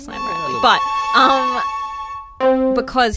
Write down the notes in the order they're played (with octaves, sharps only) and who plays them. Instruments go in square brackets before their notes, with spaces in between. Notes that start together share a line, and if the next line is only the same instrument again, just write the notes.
[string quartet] A5 C#6
[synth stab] C4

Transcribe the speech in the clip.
Slam Yeah, a Bradley, but um, because